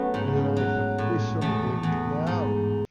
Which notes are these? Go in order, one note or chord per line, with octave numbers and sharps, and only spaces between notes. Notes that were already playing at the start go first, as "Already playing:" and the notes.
Already playing: F#3 A3 B3 C#4
G#2
F#3
A2
E2 A3
E2
G#2